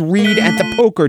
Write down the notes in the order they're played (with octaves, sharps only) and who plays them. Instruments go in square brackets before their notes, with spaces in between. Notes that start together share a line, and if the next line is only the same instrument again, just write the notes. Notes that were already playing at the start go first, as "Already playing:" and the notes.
[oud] A#3
[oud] A3 [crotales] F#6 B6 D#7 G7
[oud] D4
F4